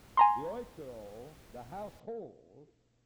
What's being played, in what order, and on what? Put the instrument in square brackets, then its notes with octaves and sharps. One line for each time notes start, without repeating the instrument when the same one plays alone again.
[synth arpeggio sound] G#5 A#5 C6